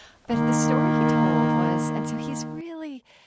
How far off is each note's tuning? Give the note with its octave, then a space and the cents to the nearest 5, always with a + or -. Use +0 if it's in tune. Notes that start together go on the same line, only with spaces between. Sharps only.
D#3 -10 A#3 +5